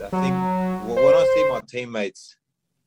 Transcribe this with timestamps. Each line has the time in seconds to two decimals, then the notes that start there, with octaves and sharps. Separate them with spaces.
0.12 F#3
0.97 C5